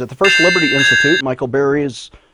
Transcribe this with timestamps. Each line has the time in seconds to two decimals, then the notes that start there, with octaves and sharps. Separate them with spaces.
0.24 G6 A6 C7 E7 F7
0.79 G6 G#6 F7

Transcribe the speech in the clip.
At the First Liberty Institute, Michael Berry is